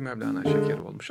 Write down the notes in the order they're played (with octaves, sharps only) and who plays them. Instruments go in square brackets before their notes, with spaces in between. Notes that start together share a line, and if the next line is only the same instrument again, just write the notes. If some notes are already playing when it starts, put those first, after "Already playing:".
[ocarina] C#4
[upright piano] D3 G#3 [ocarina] A4